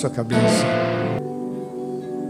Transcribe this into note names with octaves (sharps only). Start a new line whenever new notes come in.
A#2 E3 F#3 A3 D#4
A#2 F3 F#3